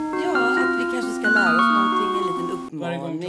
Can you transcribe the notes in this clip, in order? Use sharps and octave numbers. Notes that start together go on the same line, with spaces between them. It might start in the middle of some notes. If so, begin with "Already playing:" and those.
Already playing: D#4
F#4
C4 F6
F4
F4
C4
A#3 F#6
F6
A#3 D#6
C#6
D#4
F#4
F4
C4